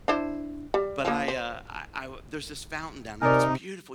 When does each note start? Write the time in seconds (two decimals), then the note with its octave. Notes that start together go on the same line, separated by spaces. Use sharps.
0.08 D4 E4 C5
0.74 G3
1.05 F3 A#3
1.28 C5
3.22 C3 D#4 A#4 D5 G#5